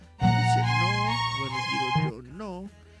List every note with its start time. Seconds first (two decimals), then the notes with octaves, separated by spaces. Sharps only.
0.21 A#1 A#2 F#3 A#3 F#5 A#5
0.65 G#5 C6
1.09 A#5 C#6
1.52 G#5 C6
1.95 D#3